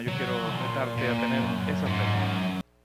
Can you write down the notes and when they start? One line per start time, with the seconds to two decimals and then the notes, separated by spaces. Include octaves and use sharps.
0.08 F#3
0.52 A#2
0.97 A#2
1.42 F#2
1.86 G#2
2.16 F#2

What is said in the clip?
yo quiero retarte a tener esa fe